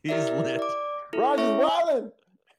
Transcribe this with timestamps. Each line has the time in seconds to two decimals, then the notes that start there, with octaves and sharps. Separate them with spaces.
0.09 E4 G4 A#4 D5 E5
0.59 D5 D6
1.13 E4 A4
1.38 C#4 E4 C#5 E5 C#6